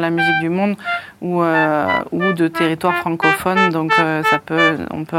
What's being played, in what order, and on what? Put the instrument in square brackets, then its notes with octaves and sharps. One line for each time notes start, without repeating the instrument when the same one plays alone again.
[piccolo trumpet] G5
F5
A5
B5
D5
E4
F4
G4
A4
A4
A4
D5